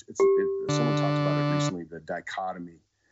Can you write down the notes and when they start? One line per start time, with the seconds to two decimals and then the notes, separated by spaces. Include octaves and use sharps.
0.20 G4
0.69 D3